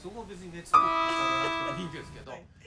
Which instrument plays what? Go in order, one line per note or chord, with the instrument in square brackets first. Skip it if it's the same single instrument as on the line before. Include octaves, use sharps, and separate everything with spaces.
[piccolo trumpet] E4 [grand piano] D6 D#6